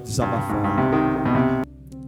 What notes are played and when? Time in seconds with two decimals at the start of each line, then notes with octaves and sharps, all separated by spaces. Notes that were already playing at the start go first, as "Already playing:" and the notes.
0.22 G2
0.36 G2
0.49 G#2
0.64 G2
0.78 C3
0.93 D#3
1.16 D#3
1.25 B2
1.35 C3